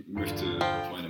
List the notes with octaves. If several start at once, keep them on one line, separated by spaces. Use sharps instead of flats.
E1 G2 D3 F4 C7
F3 G5